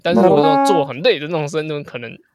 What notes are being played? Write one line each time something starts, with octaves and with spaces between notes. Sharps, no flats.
A#2
F#3
G3
D3
C#4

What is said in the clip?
但是如果说做很累的那种深蹲，可能